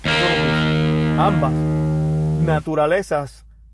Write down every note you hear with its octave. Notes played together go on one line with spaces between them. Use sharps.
D#2 A#3